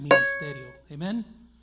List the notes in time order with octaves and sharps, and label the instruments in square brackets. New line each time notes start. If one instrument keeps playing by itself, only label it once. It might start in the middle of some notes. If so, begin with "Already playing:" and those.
[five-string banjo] C#5